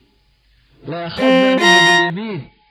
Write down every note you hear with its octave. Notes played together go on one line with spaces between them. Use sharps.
C4
F4 A#5